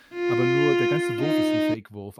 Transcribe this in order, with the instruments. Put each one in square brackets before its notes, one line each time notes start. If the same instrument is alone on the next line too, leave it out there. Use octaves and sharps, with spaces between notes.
[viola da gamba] F4
D#4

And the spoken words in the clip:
aber nur der ganze Wurf ist ein Fake-Wurf.